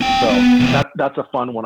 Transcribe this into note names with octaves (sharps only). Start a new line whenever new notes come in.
C#4 G5
B3
E2 C3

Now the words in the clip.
So that that's a fun one.